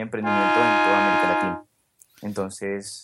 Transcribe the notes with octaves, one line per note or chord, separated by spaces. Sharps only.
D#4 F4 G#5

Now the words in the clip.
emprendimiento en toda América Latina. Entonces,